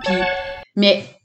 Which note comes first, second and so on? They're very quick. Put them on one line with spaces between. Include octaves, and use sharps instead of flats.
A5 C#5 F#5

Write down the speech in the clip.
puis, mais,